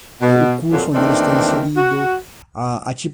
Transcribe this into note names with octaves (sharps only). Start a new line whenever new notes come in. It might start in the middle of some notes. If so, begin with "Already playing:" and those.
B2
F2 A#2 F#3
D#2 D#3 E3 A3 C4 D4
F#4